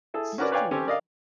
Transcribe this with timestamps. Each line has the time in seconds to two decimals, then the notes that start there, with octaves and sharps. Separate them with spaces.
0.14 E4 G#4 A4
0.38 C#4 F#4 A#4 B4 D5
0.52 B4 C#5 D5 F5 G5 G#5
0.71 C4 C#4 G4 A4 C#5
0.86 A#4 D5 D#5 F5